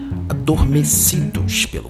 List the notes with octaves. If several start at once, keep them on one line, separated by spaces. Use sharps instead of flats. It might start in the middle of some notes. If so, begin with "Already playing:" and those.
Already playing: C#4
F2
C#3
F2 A3
C#4
D3 B3
A3
F2 G#3
F3
D3
G#3
F#2 A3